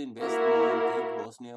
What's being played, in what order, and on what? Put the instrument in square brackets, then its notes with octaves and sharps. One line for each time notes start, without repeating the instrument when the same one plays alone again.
[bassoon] A#3 [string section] E4 F#4 A#4